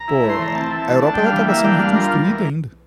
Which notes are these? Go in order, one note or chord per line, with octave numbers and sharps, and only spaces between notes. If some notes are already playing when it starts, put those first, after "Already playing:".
Already playing: A#5
E4
A3
C6
E3 A#5
C4 A5
E4
A5
A3
D4 A5
G3 G5
F5
E3 G5
A#3 E5
D4 G5
G3 F5
F4 A#4
G3
E3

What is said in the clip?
Pô, a Europa estava sendo reconstruída ainda.